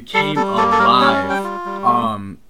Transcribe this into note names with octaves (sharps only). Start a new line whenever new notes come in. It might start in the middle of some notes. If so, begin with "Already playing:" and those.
G3 A4
G3 A4
A#3 A4
A4
G3 A#4
C#4 C#5
G3
G5
F4
G3
A3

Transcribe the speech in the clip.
came alive um,